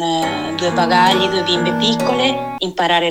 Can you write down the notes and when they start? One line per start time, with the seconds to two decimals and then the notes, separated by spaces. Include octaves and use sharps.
0.22 G2 C#4
0.67 E3 A#3
1.06 C#4
1.11 G2 D4
1.55 E3 A#3
1.99 B2 C#4